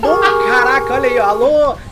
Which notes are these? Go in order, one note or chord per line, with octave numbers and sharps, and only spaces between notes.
G4 G#4 A#4 G#5 C#6